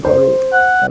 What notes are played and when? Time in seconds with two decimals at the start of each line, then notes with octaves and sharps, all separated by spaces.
0.05 C5
0.52 F#5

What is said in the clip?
کار رو در